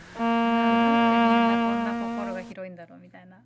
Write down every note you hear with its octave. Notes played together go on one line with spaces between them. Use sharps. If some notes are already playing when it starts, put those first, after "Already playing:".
A#3